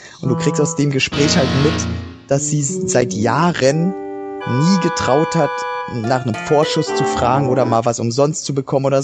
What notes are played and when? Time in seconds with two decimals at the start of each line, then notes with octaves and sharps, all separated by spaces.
0.21 E3
1.13 F2 A#2 D#3 G#3
2.34 D3
2.69 F#3
3.12 F#2
3.71 D4 G4
4.41 B4 G#5 D6 F#6
6.04 F4
6.34 F3
6.63 B4
6.87 D3 A3 C4 G4
7.16 E2
7.30 A2
7.61 C#3 E4